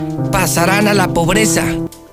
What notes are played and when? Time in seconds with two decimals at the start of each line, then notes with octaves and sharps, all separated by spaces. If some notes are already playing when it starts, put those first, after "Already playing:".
Already playing: D#3 E3 D#4
0.18 C3
0.57 E3
0.96 C3
1.34 E3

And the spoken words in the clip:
pasarán a la pobreza